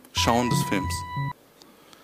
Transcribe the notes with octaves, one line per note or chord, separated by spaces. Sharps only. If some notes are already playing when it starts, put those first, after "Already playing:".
F2 B5
A#5
B5
C#3 F3
F2
C#3